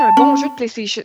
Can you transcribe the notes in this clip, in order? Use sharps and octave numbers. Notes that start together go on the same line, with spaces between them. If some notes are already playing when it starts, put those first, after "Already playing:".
Already playing: A5
C#4